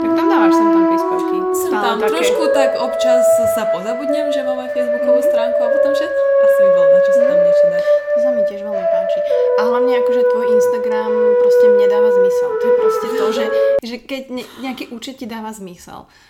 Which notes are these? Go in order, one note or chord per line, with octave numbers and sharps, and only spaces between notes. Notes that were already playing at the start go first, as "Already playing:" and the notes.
Already playing: E4
F#4
G#4
A4
B4
D5
C#5
E5
D5
E5
D5
C#5
D5
E5
D5
E5
D5
B4
B4
A4
B4
A4
G#4
A4
C#5